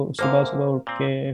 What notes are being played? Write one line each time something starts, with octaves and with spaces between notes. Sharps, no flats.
F#2 D3 A#3 A#4 C5 F5
A#2 C4